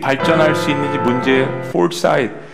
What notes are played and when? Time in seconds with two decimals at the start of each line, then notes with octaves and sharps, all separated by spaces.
0.19 A2 F3 B4
0.70 A4
0.83 A4
0.97 A4
1.09 B4
1.22 C3 F3